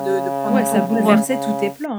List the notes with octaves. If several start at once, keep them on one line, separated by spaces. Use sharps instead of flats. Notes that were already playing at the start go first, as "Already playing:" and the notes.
Already playing: C#3
C#3
C#3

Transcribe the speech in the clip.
de, de prendre. Ouais, ça bouleversait tous tes plans.